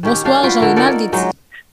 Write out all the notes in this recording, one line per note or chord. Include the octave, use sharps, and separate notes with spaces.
D#3 C#4 G4
D4 G4 F5
F4 F#4 B4 G5
D3 A#4
D#4 A4 A#4 D5
F#3 G#3 D#4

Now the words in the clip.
Bonsoir Jean-Renal Getty.